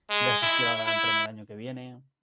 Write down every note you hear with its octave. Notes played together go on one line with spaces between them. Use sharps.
G#3
E4
E4